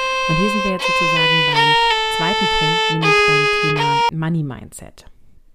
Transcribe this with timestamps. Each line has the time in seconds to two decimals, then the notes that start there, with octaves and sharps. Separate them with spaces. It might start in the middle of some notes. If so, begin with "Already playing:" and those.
Already playing: C5
0.79 C5
1.16 B4
1.53 A#4
1.90 A4
3.03 G#4
3.77 A#4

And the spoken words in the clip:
Und hier sind wir jetzt sozusagen beim zweiten Punkt, nämlich beim Thema Money Mindset.